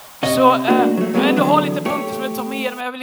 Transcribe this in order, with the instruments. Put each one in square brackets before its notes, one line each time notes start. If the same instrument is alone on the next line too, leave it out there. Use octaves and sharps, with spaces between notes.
[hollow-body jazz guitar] C3 C#5 D#5
A3 A#3 D4 F#4
F#3 A3
A#2 F#3 G#3 B3 C4
D3 E3 F#3 D4
A3 G4 C#5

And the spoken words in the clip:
Så eh, jag ändå har lite punkter som jag tar med er, men jag vill